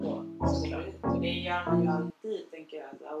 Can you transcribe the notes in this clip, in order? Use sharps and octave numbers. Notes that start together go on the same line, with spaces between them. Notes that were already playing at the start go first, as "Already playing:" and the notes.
Already playing: G#2 E3 G#3 C#4 E4
E2 C3 E3 G3 C#4
F2 C3 G3 A#3 C#4
A#2 F3 A#3 E4